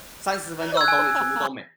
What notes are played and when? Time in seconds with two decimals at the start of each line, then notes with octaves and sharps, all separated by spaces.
0.77 E6
0.81 G#6
0.84 F#6
0.88 G#5